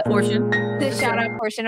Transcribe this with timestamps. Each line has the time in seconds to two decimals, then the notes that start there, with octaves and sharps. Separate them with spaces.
0.06 A#2 G#3
0.52 A#6
0.99 C7